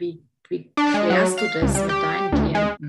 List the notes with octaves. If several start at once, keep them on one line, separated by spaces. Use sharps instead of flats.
D4
G#3
F#3
F5
C#2
G3
G4
D2
G#3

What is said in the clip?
Wie, wie klärst du das mit deinen Klienten?